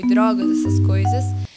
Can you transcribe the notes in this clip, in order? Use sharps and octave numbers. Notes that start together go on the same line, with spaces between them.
B3
D#4
G2
F#5